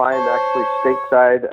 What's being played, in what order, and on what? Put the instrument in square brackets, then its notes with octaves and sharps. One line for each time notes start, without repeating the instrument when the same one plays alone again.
[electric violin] C5 [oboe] C#5 [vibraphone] A5